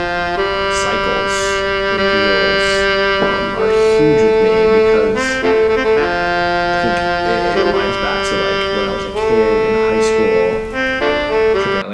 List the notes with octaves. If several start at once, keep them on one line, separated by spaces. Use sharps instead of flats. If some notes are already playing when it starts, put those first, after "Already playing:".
Already playing: F3
G3
G3
A3
C4
C3 F3 A3
A3
C4
A3
D3 F3
G3
F3
G3
A3
C4
F3 A3 D4
A3
G3